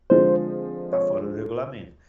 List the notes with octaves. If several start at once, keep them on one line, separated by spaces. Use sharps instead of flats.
D3 F3 G#3 C4 C5
C#5